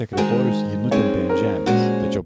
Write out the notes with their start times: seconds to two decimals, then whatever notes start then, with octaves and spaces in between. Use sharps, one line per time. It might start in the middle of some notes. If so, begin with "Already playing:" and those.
0.13 F#4
0.17 G#2 D#3 G#3 D#4 G#4
0.91 F#2 D#3 G#3 C4 C#5
1.29 A#4
1.66 A#2 G#3 C#4 F#4 G#4 C5